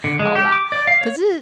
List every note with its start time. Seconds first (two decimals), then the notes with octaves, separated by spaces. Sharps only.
0.04 D3
0.19 G#3
0.35 G4
0.52 D6
0.72 D5
0.87 F5
1.01 C#5